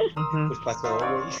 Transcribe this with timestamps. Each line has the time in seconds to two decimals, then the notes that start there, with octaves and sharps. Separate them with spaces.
0.16 A#4 C6 D#6 E6
0.84 D#4 F4 C5 E5
1.00 C4 F4 C#5 D5